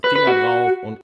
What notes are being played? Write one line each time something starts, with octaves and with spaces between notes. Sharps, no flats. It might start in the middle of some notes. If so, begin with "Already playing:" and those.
B4
B4
F#4